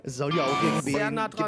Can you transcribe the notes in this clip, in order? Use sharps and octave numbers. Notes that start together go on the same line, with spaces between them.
D3 F4 D6
C#4 E4 F#5
A2 D#3 B4